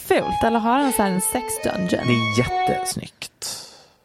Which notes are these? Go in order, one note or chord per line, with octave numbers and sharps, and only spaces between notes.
G#5
A4
A4
D#5
C#6
F#4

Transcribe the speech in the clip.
fult eller har han så här en sex dungeon? Det är jättesnyggt.